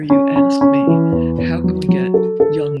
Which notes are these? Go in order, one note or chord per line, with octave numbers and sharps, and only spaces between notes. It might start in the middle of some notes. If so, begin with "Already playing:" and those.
C#4
C#4
C#4
E3
E2
E2
F#3
F#3
A4
A4